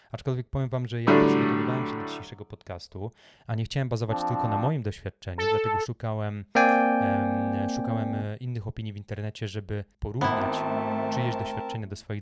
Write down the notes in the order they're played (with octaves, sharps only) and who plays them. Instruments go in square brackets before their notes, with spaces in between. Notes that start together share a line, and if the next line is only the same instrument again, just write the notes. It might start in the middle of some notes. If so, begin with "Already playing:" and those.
[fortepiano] A2 D3 F#3 G3 A3 D4
[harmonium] F3 C4 D4
[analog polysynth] A4
[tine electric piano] A#3 C4 D5 G5 G#5
[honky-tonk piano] G#1 [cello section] A3 [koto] B3 E4 [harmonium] C4 A#4 A5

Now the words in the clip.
aczkolwiek powiem Wam, że jak przygotowywałem się do dzisiejszego podcastu, a nie chciałem bazować tylko na moim doświadczeniu, dlatego szukałem, um, szukałem innych opinii w internecie, żeby porównać czyjeś doświadczenia do swoich